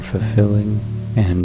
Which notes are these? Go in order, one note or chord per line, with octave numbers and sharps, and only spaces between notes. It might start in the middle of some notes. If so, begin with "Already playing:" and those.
A2